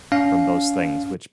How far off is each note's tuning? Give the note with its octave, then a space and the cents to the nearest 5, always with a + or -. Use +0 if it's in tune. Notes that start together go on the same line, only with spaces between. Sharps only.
C#4 +45 F5 +0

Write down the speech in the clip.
from those things which